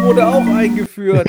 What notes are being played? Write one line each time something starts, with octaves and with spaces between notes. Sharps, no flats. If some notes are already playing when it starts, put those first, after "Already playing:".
Already playing: F#3
D#4
E4
A#3
D4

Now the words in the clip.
wurde auch eingeführt.